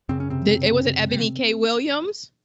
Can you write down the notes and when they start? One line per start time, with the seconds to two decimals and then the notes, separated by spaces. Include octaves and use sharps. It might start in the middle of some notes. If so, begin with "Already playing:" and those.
0.09 F#2 C#3 C4
0.20 C#4
0.30 C3 C4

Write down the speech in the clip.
Did, it was it Ebony K. Williams?